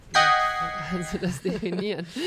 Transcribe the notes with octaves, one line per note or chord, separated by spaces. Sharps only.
D#5 F#5 G5 G#6 B6 C7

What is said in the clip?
Vielleicht kannst du das definieren.